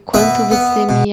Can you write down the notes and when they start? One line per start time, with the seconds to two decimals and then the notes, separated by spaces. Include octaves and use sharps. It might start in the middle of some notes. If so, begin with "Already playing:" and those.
0.14 B2 B4 E5
0.51 B3
0.89 B2